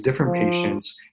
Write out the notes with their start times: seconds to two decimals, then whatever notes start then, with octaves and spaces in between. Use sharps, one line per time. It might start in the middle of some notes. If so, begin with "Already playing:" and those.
0.24 F3